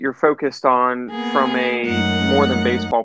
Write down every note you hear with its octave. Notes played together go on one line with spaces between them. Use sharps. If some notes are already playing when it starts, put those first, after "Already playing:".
A#3 B3 G#4
F#2 G#3 A3 D#4 A#4 F#5